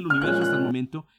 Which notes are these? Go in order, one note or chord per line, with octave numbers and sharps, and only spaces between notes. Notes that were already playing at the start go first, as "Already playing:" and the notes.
F6
A#2 F3 G#3 C#4 F#6
F#6